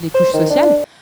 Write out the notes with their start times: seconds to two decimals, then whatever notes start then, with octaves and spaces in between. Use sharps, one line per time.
0.14 C5
0.34 D#3
0.50 D4